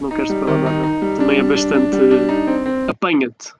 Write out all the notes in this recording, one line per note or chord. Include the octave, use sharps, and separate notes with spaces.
D#4
G3
D#3
D#4
D#4
G3
D4
G3
D4
D4
G3
D4
D#4
C4
C4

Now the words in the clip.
não quero spoiler nada, também é bastante. Apanha-te